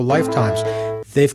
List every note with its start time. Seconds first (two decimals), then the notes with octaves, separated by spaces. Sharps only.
0.09 A2 C4
0.29 E4
0.37 A2
0.47 E4
0.65 A2 E4